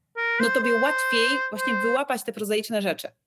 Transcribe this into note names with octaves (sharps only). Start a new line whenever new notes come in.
A#4
C5
C5
C5